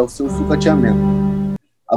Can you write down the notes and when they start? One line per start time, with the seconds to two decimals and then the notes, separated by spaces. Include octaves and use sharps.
0.24 D2 G3